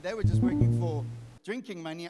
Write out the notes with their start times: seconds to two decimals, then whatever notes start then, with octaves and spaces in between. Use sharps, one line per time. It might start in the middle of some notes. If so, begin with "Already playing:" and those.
0.24 G#2
0.33 A2
0.42 B3
0.52 D4
0.61 A#2